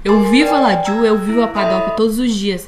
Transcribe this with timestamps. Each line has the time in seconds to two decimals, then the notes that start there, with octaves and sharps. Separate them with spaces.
0.09 A#4 G#5 C6 D6 A6
0.40 B4 D5 G5 G#5
0.85 A#5 E6 G#6
1.29 E4
1.55 A4 D#5 E5 B5 C6 D#6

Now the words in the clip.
Eu vivo a Laju, eu vivo a Padoca todos os dias.